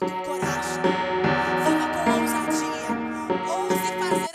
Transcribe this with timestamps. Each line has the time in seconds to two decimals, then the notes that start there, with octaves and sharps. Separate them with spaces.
0.02 F#3
0.42 E2
0.84 F#3
1.24 E2
1.66 D#4
2.06 A#3
2.48 D#4
2.89 A#3
3.30 F#3
3.70 F#3
4.11 F#3